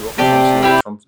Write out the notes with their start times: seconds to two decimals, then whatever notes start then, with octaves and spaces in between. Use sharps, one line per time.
0.18 C3 G4 D5 A5
0.62 E4 G4 D5 G5